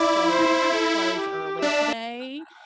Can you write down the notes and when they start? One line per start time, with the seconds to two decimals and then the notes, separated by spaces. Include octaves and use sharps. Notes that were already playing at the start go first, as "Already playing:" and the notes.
Already playing: E4 D5
0.31 C5
0.74 A4
1.18 G4
1.62 D4 E5